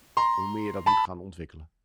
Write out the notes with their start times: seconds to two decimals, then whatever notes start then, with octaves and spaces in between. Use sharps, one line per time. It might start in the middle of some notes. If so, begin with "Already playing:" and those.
0.17 A#5 C6
0.86 A5 B5